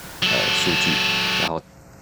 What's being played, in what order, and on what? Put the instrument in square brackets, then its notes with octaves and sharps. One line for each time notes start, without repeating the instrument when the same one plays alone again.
[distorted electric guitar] F#3 A4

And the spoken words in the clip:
呃数据，然后